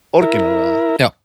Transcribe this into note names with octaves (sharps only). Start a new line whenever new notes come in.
E4 A#4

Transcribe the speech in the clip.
orginal eða? Já.